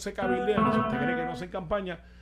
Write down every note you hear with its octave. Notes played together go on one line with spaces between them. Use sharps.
B3
A3
B3
A3
B3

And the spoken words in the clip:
se cabildean y si usted cree que no hacen campaña,